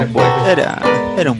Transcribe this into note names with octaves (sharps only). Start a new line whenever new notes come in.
C3 F#4 G4 A4 B4 A#5
G#3 B3 A#4 B4 D5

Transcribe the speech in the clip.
un buen, era, era un